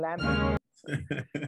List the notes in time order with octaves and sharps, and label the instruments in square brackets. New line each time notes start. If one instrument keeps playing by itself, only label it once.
[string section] D#2 C#3 G#3 C#4 F6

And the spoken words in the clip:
lana, ¿no?